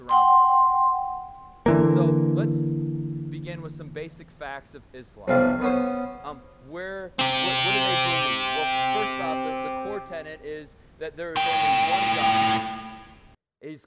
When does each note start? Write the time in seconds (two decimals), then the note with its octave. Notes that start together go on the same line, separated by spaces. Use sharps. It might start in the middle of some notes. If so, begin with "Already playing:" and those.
0.09 F#5 G5 C6
1.66 D3 E3 A#3
5.28 B1 F2 C3 G3 F5
5.62 B3 C#4 C5
7.19 C4 G4
11.36 A2 G5